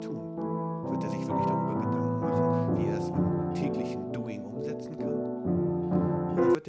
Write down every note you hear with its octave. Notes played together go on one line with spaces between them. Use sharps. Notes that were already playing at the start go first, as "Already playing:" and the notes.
Already playing: E3 A3 E4
E3 A3 E4
C3 E3 G3 C4
C3 E3 G3 C4
A2 E3 B3
A2 E3 B3
F2 D3 F3
F2 D3 F3
B2 A3 D4
B2 A3 D4
B2 A3 D4 A4
B2 A3 D4 A4
F2 D3 F3
F2 D3 F3
F3 C4 F4 B4